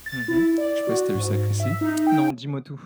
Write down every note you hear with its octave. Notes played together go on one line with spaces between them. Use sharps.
A6
E4
D5
F#4
G#2
E5
D#4
G5